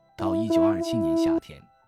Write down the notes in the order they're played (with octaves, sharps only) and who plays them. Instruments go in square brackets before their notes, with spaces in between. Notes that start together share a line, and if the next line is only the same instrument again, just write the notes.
[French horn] E4
E4
E4